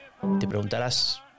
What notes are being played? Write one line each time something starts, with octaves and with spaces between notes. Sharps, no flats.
G3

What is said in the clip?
Te preguntarás